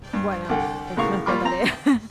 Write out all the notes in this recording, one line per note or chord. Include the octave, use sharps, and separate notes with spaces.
G2
C2 D3 F#5 G5
B1 A2 C#3 A#4 F5 C#6
A#2 G3 F4 B5 C#6 D6
C4 A#5